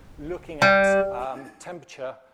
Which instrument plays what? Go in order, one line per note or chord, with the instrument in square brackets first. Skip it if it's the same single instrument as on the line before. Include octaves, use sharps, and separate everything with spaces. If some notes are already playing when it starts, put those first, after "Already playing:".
[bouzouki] G3